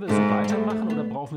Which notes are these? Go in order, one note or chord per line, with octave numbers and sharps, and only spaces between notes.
G#2 A3
G#3
A3
A3
B3